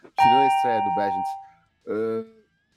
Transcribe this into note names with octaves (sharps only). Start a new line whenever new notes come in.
G5 A#5